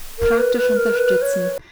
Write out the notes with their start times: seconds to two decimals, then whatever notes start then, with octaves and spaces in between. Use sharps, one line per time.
0.19 A#4
0.38 B4
0.57 B4
0.77 A#4
0.96 B4
1.22 C#5